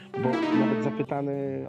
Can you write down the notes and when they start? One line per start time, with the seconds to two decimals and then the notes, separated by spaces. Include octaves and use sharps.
0.14 G4
0.23 A#3
0.33 E4
0.42 D#4
0.52 A3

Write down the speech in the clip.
bo nawet zapytany